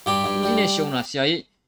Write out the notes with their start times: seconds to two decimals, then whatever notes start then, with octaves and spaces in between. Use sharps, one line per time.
0.06 G2 G4
0.24 G2
0.43 G3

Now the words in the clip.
2စီးနဲ့ရှုံးတာဆရာကြီး